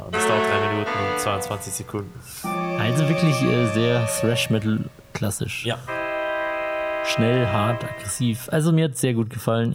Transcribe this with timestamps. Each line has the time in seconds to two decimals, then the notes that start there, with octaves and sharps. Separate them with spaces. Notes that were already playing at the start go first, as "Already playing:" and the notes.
0.14 F#3 A3
0.86 D3 A#3 B3
2.44 F3 C#5 D#5 G5 A5 D6
5.87 E4 G4 C5 D#5